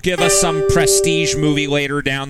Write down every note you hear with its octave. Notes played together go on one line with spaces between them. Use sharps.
G4 D5